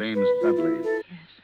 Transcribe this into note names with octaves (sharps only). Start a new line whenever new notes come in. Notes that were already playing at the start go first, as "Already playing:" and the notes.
B4
F4
E4
A4